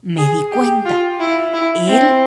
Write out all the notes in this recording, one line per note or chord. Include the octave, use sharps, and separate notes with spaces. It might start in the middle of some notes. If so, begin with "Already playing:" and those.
G#4
G4
F4
E4
E4
C4